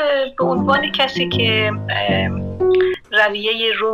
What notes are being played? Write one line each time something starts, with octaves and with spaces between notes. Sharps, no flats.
F3
G2
A#6
F3
G#1
F#1
F#4